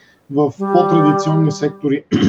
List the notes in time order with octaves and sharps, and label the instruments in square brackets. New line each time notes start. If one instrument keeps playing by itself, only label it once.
[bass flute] G3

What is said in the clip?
В по-традиционни сектори,